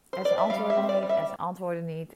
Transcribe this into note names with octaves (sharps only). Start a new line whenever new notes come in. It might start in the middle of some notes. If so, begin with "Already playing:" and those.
C5
D5
E5
G3 F5
E5
C4
D5
G3
E5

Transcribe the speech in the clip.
En ze antwoordde niet en ze antwoordde niet.